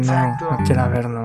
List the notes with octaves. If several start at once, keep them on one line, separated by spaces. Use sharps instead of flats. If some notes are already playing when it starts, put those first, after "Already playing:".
Already playing: D3 F3
G#5
A5
G#5
F#2 D3 G3 A5